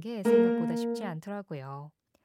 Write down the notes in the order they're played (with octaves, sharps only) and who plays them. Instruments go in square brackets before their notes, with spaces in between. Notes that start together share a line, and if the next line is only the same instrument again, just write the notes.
[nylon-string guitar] A#3 A#4